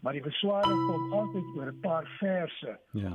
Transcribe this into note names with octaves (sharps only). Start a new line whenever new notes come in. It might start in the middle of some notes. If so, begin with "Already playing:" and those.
C3 E4 B5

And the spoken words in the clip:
Maar die besware kom altyd oor 'n paar verse ja.